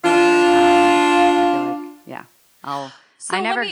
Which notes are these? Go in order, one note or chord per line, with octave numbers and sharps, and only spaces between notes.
D4 F4